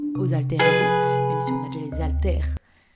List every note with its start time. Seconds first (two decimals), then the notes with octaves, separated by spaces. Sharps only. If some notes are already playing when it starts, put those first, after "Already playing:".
Already playing: D4
0.15 C3
0.59 F3 G#4 B4
1.04 C3
1.47 C4
1.92 D2